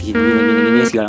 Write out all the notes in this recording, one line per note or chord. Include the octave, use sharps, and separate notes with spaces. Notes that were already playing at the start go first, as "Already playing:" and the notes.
A#3